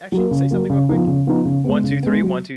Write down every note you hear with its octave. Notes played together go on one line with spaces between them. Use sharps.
F#3 A#3
C#3
F#3 A#3
C#3
F3 B3 D#4
C#3
F3 B3 D#4
C#3
G#3 B3
C#3
G#3 B3
F#3